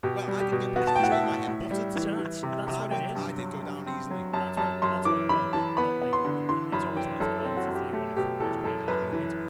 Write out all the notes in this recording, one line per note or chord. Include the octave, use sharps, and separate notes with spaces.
B2 G4
G3
G4
B2
B3 F#4
A5
G5
A2 F#5
E5
A2
A2
G3
E3
E3
C3
C3
F#3 G5
G2
F#3
G2
C4
F#3
F#2 A5
F#2 A5
F#2 C6
E3 D6
E3 B5
E3 A5
B3 B5
B3
C6
D3
E3 C6
F#2 B5
E3 G5
F#2 A4
A4
C4
F#4
F#2
G4
A3 G4
B2 G4
E2 A4
F#2 A4
F#2 B4
E3